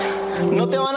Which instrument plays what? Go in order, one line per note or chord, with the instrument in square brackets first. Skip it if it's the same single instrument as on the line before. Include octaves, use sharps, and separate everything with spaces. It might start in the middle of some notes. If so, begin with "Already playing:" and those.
Already playing: [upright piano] G3
[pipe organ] F3 [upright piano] G3